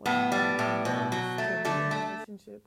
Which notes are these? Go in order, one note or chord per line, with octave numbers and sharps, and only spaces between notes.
A2 B3
G3
A2
B2
F#3
A3
D3 A3
A3